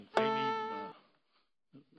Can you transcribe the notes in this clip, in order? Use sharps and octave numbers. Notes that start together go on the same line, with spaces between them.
A3 A4